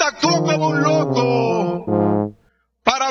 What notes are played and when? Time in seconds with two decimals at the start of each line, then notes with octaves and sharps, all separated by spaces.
0.25 D#3 F3
0.65 C#3
1.07 C3
1.47 F3
1.87 G#2 F3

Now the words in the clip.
actuó como un loco para